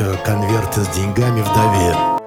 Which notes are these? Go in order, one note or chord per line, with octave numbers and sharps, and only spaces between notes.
F3 C#5
A#3
C3 G#4
C3
C3 G#4
C3
F3 G4
C3
D#4
C3 F4
C3
F3 D#4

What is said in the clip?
э, конверты с деньгами вдове.